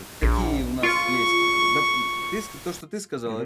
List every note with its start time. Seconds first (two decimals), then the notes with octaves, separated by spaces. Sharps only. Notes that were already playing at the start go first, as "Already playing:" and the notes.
0.22 A#1
0.83 F4 C#6